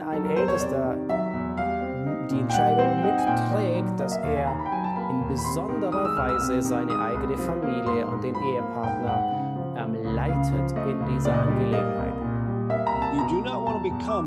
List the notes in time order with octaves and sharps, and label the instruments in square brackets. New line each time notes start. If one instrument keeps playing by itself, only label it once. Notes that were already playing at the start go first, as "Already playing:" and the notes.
Already playing: [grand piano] D#3
[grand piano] F#3 [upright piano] A4
[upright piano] A#4
[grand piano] E2 [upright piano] C5
[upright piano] C#5
[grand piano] C3 [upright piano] D5
[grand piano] D#3
[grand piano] F#3 [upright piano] E5
[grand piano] E2
[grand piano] G3 [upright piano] F5
[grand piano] C4
D#4
A#2
[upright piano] G5
[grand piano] G3 [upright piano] F#5
[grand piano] C4 [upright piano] C5
[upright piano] G5
[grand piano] D#4 [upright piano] F#5
[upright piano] G#5
[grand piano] A#2 [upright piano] G5
[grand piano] D#3 [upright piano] D5
[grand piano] F#3
[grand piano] A#3 [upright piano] D#5
[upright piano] E5
[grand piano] D#2 [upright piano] F5
[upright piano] G#5
[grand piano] D#3 [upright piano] A#5
[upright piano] B5
G5
[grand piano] F#3 [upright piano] G#5
[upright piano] A5
[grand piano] A#3 [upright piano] B5
[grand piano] D#2
[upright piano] B5
[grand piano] C3 [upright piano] C6
[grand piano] D#3
[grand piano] G#3 [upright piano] D#6
[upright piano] E6
[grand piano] C2 [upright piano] F6
[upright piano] E6
[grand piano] C3
D#3
[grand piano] G#3 [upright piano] D#6
[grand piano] C2
F3
A#3
[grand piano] G#2 [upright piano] C6
[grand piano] G#2
[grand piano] F3 [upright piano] B5
[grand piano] A#3
[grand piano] G#2 [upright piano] G5
[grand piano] G#2 [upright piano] F#5
[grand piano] C#3
F3
A3
C#2
[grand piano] C#3 [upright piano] F5
[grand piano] F3
[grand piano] A3 [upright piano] D#5
[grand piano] C#2
[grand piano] A#2 [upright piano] D5
[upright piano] D#5
[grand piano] G3 [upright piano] D5
[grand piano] A#3 [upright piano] D#5
[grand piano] C2
A#2
G3
[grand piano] A#3 [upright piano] E5
[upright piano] A#5
[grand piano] C2
[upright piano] A5
[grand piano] B2 [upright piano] A#5
[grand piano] G3
[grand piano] E2 [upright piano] A5
[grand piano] E2
[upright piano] D6